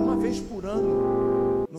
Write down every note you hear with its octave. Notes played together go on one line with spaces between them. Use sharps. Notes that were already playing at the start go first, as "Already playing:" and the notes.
Already playing: G2 G3 A#3 E4
A#2 G#3 C4 G4